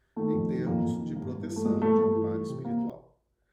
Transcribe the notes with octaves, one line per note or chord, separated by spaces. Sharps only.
D#3 A3
F2
D#3
F2 A#3
F2
D#3
G2
G2
E3
A3
G2 G#3
E3 A3
G2 A3
E3
E3
C3
A#3